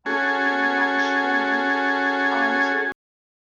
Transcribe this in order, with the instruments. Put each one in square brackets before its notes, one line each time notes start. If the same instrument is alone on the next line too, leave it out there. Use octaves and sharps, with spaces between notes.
[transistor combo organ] C#4 F#4 G#4 A4 G#5